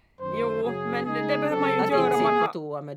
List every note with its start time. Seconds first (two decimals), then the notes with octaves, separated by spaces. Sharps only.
0.19 F#2 D#3 A3 C5
0.63 F#2 C#3 F#3 G#4
1.05 C#3 G#3 D#4 G#4
1.48 C#3 F#3 C4 A4
1.90 E2 C3 D#3 A3 C#4 G#4